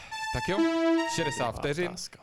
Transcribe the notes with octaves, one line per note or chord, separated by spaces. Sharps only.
A5
E4
A#5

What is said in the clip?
tak jo, 60 vteřin,